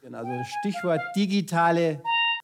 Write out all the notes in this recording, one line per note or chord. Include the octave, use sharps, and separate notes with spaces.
G5
G#5
G#5
F5
F5
A#5